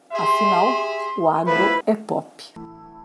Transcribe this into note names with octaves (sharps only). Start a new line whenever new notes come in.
G4 G#4 E5 C6
C6
B2 F3 A3 E4 B4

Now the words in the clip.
Afinal, o agro é pop.